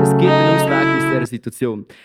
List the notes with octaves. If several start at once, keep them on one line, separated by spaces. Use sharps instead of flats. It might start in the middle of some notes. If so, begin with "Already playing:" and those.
Already playing: C#3 F#3 A3
D#4
E4